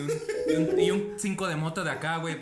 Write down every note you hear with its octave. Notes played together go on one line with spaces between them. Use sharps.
B4
D#4
E4
F#4
G#4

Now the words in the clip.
un- y, un, y un cinco de mota de acá, güey.